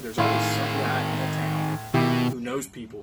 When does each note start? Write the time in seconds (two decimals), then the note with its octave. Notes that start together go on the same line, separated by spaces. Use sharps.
0.18 A2 D#3 E4 G#4 F5 C6
1.94 B2 D#3 E4 G4